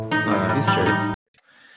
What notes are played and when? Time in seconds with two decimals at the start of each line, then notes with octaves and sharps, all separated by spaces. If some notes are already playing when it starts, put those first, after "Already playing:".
Already playing: A2
0.11 D#4
0.31 A2
0.49 G3
0.67 G3
0.86 D#4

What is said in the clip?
Like Oh, that's this true. week.